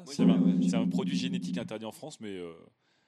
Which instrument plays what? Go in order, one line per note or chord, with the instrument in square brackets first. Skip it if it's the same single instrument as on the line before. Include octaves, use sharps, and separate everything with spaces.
[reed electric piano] F3 F#3 G#3 B3 C4